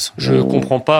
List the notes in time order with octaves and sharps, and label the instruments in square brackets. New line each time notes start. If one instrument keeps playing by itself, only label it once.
[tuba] C2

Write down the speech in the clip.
Je comprends pas.